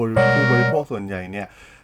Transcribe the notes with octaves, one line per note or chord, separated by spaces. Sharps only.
B2 G3 G#3 A#4 C#5 D5 F#5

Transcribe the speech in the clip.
ผู้บริโภคส่วนใหญ่เนี่ย